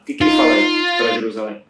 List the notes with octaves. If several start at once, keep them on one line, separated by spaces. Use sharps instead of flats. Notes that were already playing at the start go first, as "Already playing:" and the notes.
D#4 F4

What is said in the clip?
O que, que ele fala aí para Jerusalém?